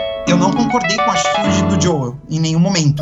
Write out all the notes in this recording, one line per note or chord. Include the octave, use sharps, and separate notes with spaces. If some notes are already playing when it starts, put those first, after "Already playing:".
Already playing: C#5 E5
D3 A3 C#4
G#5
F#5
E5
D5 F#5
D5 F#5
D5 F#5
E5 G#5
F#2 E3 G#3 D4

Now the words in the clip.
eu não concordei com a atitude do Joel em nenhum momento.